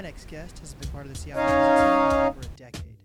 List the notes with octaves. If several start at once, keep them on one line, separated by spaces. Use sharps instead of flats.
C#4 D#4 C#5 D#5 F5